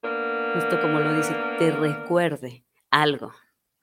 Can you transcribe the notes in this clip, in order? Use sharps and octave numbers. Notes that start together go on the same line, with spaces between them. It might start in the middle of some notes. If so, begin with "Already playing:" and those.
A#3 B3 D4 A#4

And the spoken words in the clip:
justo como lo dice, te recuerde algo.